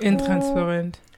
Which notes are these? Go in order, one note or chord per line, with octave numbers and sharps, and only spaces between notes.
C#4